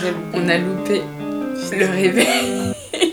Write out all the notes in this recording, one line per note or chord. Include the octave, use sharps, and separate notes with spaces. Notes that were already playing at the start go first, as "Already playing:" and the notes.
Already playing: G#3
D#3
B3 D4
D3
G#3
D3
G#3
C4
F3
D3
B3 C4
G4
G3